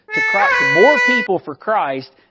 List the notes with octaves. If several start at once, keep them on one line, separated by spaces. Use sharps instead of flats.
A4
C#5
B4
B4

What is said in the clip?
to, Christ, to more people for Christ